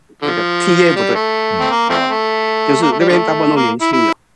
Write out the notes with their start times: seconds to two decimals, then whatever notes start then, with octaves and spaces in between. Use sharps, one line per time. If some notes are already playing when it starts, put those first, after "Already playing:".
0.22 D3 F3
0.96 G3
1.15 A3
1.60 C4
1.71 A#3
1.90 F3 A3 C4
2.08 A3
2.82 A#3
2.91 A3
3.00 G3
3.09 D3 F3 A3
3.56 A#3
3.81 E4
3.93 E4